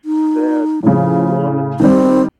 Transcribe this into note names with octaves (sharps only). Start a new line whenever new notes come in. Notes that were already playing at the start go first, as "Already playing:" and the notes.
D#4
A2 C#3 F3
D#3 G3 C4